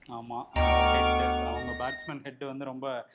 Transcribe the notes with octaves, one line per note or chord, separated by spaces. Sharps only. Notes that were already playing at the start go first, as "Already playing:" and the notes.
D2 B3 D#5 G5 A#5 C#6 D6 F6
A#6